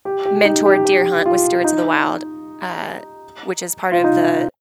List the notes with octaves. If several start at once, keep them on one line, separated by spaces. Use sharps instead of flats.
G4
G4
D#4
G4
G4
F4
D#4
F4
D#4